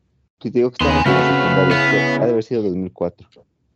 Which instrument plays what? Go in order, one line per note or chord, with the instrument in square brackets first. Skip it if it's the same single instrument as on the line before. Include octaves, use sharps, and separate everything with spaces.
[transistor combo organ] D#2 B3 [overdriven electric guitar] G#5 C6
[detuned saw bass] C#3 [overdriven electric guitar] A3 [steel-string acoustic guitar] C4 C#4 F#4 [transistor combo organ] B4 F5
[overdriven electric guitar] B3 [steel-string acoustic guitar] E4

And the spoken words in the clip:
Sí, te digo que estábamos en la secundaria, fue, ha de haber sido 2004.